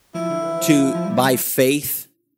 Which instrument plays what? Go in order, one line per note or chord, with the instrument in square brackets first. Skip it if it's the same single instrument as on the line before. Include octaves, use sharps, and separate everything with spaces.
[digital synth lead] F3 [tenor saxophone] E4
[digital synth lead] D3
E3
F3
F3
G3
A3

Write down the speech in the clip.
to, by faith,